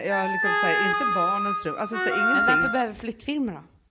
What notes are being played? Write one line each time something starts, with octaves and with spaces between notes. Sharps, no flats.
A5
G#4
D#6
F#4
F5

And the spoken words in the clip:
Jag har liksom så här, inte barnens rum. Alltså så här, Men ingenting. varför behöver flyttfilmer då?